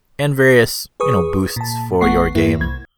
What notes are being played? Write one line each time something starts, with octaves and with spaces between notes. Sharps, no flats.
G#4 B4 C#6 D#6
A#2 A5
G#1 A3 B3 F#5 C#6 C7
G2 A#3 E4
C2 G#6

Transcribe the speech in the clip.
and various, you know, boosts for your game.